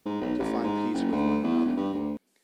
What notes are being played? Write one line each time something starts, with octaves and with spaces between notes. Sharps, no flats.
G#2
B1
A1
G#2
F#1
D2
E2
E1
G2
D2